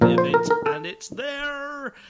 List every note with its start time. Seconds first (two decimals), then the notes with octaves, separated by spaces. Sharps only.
0.01 A#2 F3 A#3 A#4
0.18 C5
0.34 A#4
0.50 A#4
0.66 A4